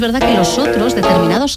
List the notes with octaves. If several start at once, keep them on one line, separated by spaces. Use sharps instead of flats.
A#2 E3 A#3
A#2
A3 C#4 G#4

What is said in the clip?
verdad que los otros, determinados